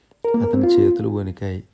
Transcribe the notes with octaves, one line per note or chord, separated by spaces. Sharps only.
A#4
A#3
A#4
C4
F4